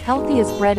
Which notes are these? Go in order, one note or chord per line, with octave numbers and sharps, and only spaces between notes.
B2 G#3 D#4